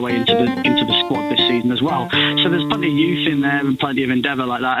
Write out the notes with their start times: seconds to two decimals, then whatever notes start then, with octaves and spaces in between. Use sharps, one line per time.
0.10 C4
0.28 A#3
0.47 C4
0.57 C4
0.65 D4
0.90 F4
1.14 D4
1.39 F4
1.88 F3
2.13 D3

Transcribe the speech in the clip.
way into the into the squad this season as well. So there's plenty of youth in there and plenty of endeavour like that